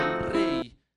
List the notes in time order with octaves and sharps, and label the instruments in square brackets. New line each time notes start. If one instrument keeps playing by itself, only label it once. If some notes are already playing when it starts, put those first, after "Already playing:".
Already playing: [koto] F3 A3 C4 D#4 F#4 [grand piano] F4
[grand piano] E4